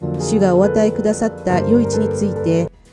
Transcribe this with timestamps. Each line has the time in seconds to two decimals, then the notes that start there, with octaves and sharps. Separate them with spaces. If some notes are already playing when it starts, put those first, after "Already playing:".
Already playing: F2 D3 F#3 A#3 F4
0.19 G#4 A#4
0.63 A4 B4
1.49 G2 D3 G3 A#3 A#4 C5
1.84 A#4
1.93 A4 B4
2.35 A4 B4